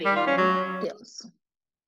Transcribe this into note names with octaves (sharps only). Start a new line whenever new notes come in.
G3
F4
C#4
F#3